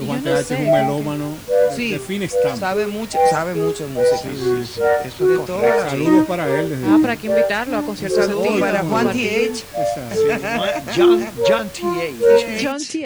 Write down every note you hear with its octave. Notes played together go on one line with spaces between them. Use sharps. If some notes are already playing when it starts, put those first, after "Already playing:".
B4
E5 G5
G4
B4 D5 F5
G4
B4 D5 F5
G#4
B4 D#5 G5
G#4
B4 D#5 G5
F#4
A#4 D5 F#5
F#4
A#4 D5 F#5
D#4
G4 A#4 D5
D#4
G4 A#4 D5
D4
F#4 A4 C5
D4
F#4 A4 C5
A4
D5 F5
A4
D5 F5
F4
A#4 C#5
F4
A#4 C#5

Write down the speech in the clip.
Juan no TH sé, es un melómano de, Sí, de fin estampa. sabe mucho, sabe mucho de música. Sí, sí, eso es De correcto. toda la Saludos vida. para él desde Ah, aquí. hay que invitarlo a conciertos saludo sentidos, para Juan. TH. Exacto. Sí, Juan- John, John TH. John T.